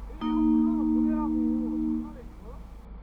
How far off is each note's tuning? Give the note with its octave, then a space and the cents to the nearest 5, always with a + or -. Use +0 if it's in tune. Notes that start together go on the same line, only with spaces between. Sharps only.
A#3 +0 D#4 +0